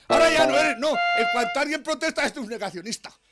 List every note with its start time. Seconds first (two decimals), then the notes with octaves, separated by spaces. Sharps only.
0.10 A#2 E5
0.39 C3
0.52 F5
0.95 F5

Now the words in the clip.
Ahora ya no eres, no. En cuanto alguien protesta, esto es un negacionista.